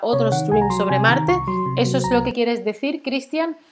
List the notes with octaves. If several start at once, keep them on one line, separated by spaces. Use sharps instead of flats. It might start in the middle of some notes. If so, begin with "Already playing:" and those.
C3 C#5
D#3 F#5
C2 G#5
A#5
F#3 C6
C3 G#5
D#3 A#5
C2 C#6
F#3 C6
C3
F#3
C2 A#5